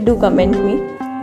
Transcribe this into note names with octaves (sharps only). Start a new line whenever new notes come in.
C#3 E3 G3 B3 G4